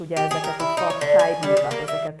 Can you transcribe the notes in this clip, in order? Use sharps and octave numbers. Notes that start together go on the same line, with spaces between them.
G4
G#4
A#4
E4
D#4
C#5
D3
G#5
G3
C#3
A#3
E5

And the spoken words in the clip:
ugye ezeket a fa sájbnikat, ezeket